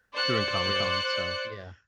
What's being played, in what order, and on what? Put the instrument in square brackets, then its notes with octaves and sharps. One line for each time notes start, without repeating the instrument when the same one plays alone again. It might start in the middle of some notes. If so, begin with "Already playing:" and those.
[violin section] C5 D5 F#6 C#7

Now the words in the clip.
during Comic Con. So Yeah.